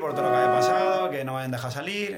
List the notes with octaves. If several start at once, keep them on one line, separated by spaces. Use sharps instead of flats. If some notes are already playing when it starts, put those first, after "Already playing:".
F#4 D#5